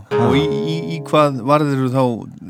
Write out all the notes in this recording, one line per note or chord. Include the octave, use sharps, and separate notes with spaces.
C#3 G#3 D#4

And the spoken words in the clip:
ha. og í, í, í hvað varður þú þá